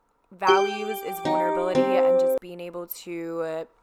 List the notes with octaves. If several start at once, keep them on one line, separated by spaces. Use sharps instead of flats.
G4 G5
D#4
C4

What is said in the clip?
values is vulnerability and just being able to